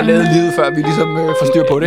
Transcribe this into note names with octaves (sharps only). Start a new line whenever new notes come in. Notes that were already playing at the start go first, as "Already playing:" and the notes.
A3
F4
G#4
C5